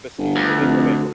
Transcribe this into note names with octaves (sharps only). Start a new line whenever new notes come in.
G1
D2
F1